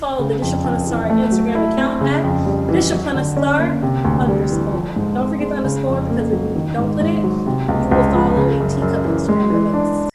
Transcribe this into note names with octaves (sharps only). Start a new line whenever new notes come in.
C#3
F2
F2
E3
A3
F#3
E4
C4
C#3
F2
G3
E3
F#3
D3
C#4
A#3
C3
D2
G3
E3
F3
G#2
C4
G#3
C#3
F2
A#3
F#3
D#3
G#2
G#2
F#3
C3
C#2
C#2
F3
C#3
F#2
F#2
E3
G#3
E3
D4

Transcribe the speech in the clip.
follow the Dish Upon a Star Instagram account at Dish Upon a Star underscore. Don't forget the underscore because if you don't put it, you will follow a teacup Instagram that makes